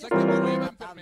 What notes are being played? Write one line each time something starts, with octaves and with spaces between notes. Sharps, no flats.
E3 G3 C4 F4 A#4 C#5
A#4 C#5
C5